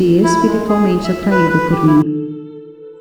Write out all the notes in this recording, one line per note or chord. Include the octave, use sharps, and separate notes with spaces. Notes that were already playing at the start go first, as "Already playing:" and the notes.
E4
G#3
G#4
E5
B4
B4
G4
E4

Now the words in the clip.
e espiritualmente atraído por mim.